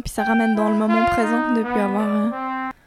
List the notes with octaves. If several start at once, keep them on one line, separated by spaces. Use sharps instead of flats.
G5
E4
F4
D#4
B3
D5
C4